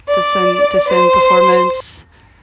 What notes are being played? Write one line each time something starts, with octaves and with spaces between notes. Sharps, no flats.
D5
C5